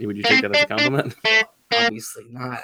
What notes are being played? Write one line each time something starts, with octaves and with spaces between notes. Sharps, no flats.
A#3
C4
D4
D4
A3
A#3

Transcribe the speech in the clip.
would you take that as a compliment? Well, obviously not.